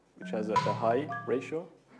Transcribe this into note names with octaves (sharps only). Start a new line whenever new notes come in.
F#3
A#2 D#3 B5
F5 D6 G#6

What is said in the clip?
which has a, a high ratio,